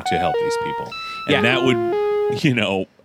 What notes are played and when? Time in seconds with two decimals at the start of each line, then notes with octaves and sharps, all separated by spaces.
0.05 F#5
0.34 A#4
0.92 E6
1.32 G#4
1.52 F4
1.92 G#4